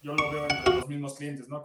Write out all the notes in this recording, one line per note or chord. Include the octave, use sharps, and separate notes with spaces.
C#6
F#5
F#4 F5